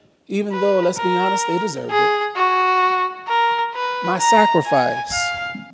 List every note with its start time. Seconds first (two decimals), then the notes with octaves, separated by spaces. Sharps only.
0.52 B4
0.97 A#4
1.91 G#4
2.36 F#4
3.28 A#4
3.75 B4
4.21 A#5
4.66 G#5
5.12 F5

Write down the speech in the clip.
even though, let's be honest, they deserved it, my sacrifice